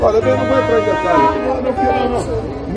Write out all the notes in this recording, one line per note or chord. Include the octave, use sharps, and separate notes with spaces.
G#2 D#4 D#5
C4 D4 G#4
G4 G5